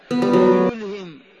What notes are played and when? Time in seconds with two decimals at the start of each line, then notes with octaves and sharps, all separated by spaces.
0.11 B3
0.22 G3
0.33 F#3